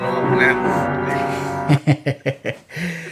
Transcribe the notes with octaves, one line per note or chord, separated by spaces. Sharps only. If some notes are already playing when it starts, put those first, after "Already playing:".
Already playing: C#2 B2 F#3 G3 G4
C#2 B2 F#3
G1 F#2 C#3 G3 G4
C#3